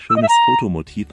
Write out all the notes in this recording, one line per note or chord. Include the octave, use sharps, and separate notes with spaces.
E6
D#5
E5
A#5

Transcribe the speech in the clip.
schönes Fotomotiv,